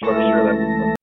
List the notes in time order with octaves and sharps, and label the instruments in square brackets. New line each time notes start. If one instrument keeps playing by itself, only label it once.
[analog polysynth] C#2 E3 A3 A4 A5 A#6